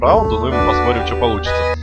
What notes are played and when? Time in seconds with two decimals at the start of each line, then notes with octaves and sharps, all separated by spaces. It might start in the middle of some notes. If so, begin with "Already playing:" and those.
0.04 A3
0.51 D4 F#4 B4 D5
0.98 G4
1.45 B4 D#5 G#5